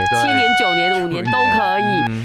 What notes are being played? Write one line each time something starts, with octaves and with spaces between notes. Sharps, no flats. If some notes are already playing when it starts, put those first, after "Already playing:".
Already playing: G#5
F#5
A5
G#5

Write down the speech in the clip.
七年、九年、五年都可以。